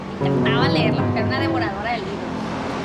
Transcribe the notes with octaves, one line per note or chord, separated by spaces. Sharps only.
C#3 F#3
B2
G#2
C#3
F#3
G#2 E3
D#3
G#2 B2
C#3
G#2 B2
G#2
E4